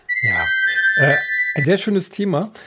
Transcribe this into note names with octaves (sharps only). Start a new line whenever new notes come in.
B6
C7
B6
G6
A6
G6
A6
B6